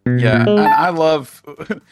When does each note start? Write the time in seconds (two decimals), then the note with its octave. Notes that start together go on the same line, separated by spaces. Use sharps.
0.06 B2
0.33 A#2
0.47 G#3
0.66 A5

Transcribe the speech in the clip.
Yeah, and I love.